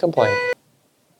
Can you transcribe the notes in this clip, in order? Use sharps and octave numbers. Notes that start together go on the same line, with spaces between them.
B4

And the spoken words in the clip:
complaining.